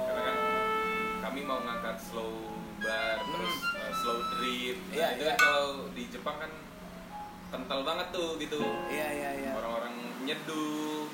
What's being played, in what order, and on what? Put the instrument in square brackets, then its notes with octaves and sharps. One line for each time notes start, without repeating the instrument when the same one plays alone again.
[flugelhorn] A4
D5
[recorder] G#6
F5
B5
C6
F6
D5
E6
E6
[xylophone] D6 D#6 F#6 C#7 E7
[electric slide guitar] A#3 F4 C5 C#5 G#5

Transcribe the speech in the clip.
Karena kan kami mau ngangkat slow bar, Hmm. terus uh, slow drip. Nah, Iya, itu iya. kan kalau di Jepang kan kental banget tuh gitu. Iya, iya, iya. orang-orang nyeduh.